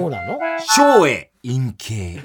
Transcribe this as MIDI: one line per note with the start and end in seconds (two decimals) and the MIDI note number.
0.10 0.33 77
0.39 0.57 64
0.39 0.57 77
0.39 0.57 78
0.39 0.57 80
0.67 0.97 81
0.67 0.97 85
0.67 0.97 88
0.67 0.97 90